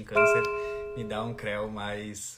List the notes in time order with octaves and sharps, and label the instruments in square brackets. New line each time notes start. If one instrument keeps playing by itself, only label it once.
[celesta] G#4 E5 C6 F6 D7 E7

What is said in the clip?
em câncer me dá um creu mais,